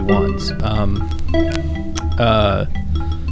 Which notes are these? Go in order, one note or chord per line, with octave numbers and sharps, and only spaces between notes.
G3
E4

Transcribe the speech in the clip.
once um, uh,